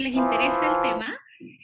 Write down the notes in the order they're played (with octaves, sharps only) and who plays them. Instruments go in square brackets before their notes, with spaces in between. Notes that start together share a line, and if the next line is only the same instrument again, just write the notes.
[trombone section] E3 F3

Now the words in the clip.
les interesa el tema.